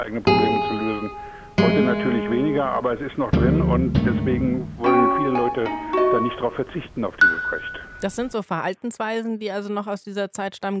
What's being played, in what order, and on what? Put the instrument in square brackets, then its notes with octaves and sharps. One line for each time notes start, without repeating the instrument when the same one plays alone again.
[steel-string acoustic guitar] G#4
G#3
[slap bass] D2 F3 G3 A#3
C#2 G2 D#3 A3
[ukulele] C#4 F#4 G5
G#5
D#4
F#4 D#5
[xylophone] F#6